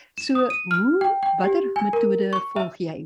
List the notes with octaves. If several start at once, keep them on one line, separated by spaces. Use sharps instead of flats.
E7
D#6
D#7
F6
G5
G5
G4
G#5
A#4
C#6
E5